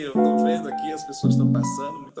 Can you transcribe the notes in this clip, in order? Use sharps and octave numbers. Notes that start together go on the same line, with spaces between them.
A3 D4 F#4 A4 B4 F5
G5
C3 F#3 A3 A#3 C#4
B5